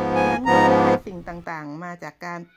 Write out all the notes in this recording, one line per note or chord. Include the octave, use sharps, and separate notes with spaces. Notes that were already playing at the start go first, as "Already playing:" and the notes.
Already playing: G#2 F3 B3
G#5
G#2 F3 B3 A#5